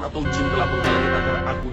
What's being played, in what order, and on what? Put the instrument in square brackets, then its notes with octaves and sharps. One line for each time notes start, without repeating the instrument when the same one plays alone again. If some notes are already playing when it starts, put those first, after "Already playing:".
[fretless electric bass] F2 C#3 [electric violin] F#4 C#5 [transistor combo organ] C5 F#5
[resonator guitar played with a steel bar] F3 G3 C4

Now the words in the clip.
atau jin telah menghalangi antara aku